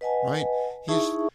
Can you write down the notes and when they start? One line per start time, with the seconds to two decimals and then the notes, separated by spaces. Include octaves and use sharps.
0.01 B4 D#5 F#5 G#5 A5
0.88 D#4 E4 G#4 E5 A5 C#6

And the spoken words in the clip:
right? His